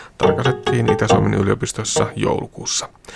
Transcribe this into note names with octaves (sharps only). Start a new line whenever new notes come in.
F#2 D#3 G4 A4
F#4 G#4
F#4 G#4
G4 A4
F#2 D#3 F4 G4
D#3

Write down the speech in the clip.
tarkastettiin Itä-Suomen yliopistossa joulukuussa.